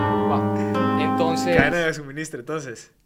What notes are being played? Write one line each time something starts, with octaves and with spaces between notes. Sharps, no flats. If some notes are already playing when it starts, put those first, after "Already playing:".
Already playing: G#2 G3 D4
C4